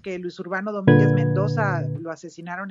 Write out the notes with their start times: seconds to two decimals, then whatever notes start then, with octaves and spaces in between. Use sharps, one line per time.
0.87 A#2 D3 B4 G#6